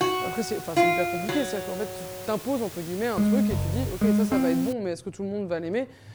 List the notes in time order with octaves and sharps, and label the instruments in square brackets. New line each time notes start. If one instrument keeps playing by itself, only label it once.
[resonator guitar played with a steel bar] F#4
F4
F#3
[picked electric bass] G#3
F#1
G#3
C4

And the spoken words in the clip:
après, c'est hyper compliqué. C'est-à-dire qu'en fait, tu t'imposes entre guillemets un truc et tu dis OK, ça, ça va être bon, mais est-ce que tout le monde va l'aimer?